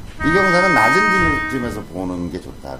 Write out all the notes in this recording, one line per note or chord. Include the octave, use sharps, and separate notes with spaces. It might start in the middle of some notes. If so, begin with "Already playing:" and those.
D#4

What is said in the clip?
이경사는 낮은 지점에서 보는 게 좋다.